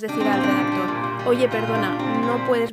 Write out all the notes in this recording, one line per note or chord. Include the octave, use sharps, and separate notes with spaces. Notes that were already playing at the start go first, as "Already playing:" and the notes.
G3 D4
C4
A#2
C4
A#2 D4
G3
G3
A#2
A#2
G3
A#2
A#2 F4
G3
D4
A#2
G3 C4
A#2
C4
G3
A#2